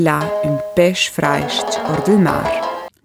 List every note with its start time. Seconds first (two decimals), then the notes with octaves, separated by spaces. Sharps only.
0.21 G#3
1.24 A3
1.34 A#3
1.42 B3
1.50 G3
1.59 G#3
1.67 A3
1.76 A#3
1.85 C4
1.94 C#3 C#4
2.28 D3 D4
2.45 E3 E4
2.63 F3 F4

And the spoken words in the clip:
là un pesce freischt or del mar.